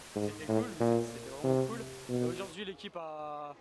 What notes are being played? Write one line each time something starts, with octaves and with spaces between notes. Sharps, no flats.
G#2
A2
A#2
C3
B2